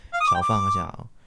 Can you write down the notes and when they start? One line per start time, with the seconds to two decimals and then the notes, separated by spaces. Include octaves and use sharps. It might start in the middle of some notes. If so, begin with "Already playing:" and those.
0.13 F5
0.20 D#6
0.27 D6
0.34 G5
0.41 D6